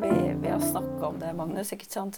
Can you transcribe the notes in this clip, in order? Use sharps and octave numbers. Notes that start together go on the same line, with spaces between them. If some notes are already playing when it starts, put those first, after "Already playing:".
E4
F2 D3 F4
E4
D4
E4
C4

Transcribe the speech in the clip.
Vi, vi har snakka om det, Magnus, ikke sant?